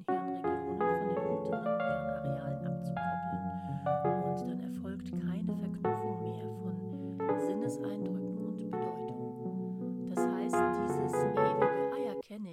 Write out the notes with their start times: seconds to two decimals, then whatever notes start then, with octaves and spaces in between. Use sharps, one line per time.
0.08 C#4 F#4
0.44 F2 F4 G#4
0.80 F3 G#4 B4
1.16 A3 A4 C#5
1.53 A3 F5
1.66 D5
1.80 C#5 F5
1.89 D2
2.24 C#3
2.61 F3
2.97 F#2 F5 G#5
3.32 F#2
3.69 C#3
3.86 D5 F#5
4.05 F#3 F4 G#4
4.41 B3
4.77 F2
5.13 F3
5.49 G#3
5.85 A2 F#4 A4
6.21 A2
6.57 F#3
6.93 C#4
7.20 A4
7.29 D4 G#4 B4
7.65 B2
8.01 F#3
8.37 A3
8.73 B2 F#4 A4
9.09 B2
9.46 F#3
9.81 B3
10.17 B3 F4 G#4
10.53 F2 F4 G#4
10.89 C#3 F#4 A4
11.13 G#4 B4
11.25 G#3
11.37 A4 C#5
11.61 C#4 G#4 B4